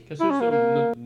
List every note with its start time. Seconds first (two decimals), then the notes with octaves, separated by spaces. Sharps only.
0.20 E4
0.31 C#4
0.40 A#3
0.51 A#3